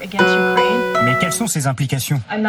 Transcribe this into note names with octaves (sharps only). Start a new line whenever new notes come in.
F#3 B4
B4
E5